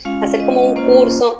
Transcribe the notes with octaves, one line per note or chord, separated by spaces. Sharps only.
G#3 C#4 F4 F5
D#5
A#3 C#4 F4 C5